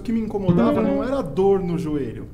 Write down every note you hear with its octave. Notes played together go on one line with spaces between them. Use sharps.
F3
A#3
D4
A3
C#4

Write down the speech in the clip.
que me incomodava não era dor no joelho.